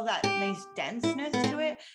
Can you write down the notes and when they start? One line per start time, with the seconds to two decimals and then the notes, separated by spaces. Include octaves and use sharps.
0.24 G4
1.03 E4
1.33 B3
1.44 C4